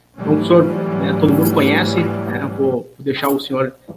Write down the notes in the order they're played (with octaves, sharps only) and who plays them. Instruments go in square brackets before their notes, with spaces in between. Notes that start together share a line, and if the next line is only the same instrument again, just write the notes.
[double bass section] G#2 E3 F#3 G3 A3 C#4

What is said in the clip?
Então, professor, né, todo mundo conhece, né, vou, deixar o senhor